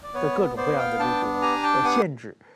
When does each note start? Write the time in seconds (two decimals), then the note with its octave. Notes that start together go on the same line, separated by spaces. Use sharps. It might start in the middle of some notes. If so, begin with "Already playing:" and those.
0.03 D5
0.14 B3 B4 C#5
0.57 B3 C5 D5
0.78 F5 G5
0.99 D4 G5 A5
1.42 G4 G#5 A#5
1.63 G5 A5
1.84 B3 F#5 G#5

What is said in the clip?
的各种各样的这种呃限制，